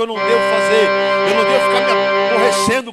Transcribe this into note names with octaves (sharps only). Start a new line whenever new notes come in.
G3 C6